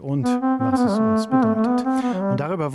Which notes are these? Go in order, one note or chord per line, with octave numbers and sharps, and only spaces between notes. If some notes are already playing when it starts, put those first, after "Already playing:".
B3
C4
C4
C4
B3
G3
A3
C4
A3
A3
B3
C4
B3
F#3
G3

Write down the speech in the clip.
und was es uns bedeutet. Und darüber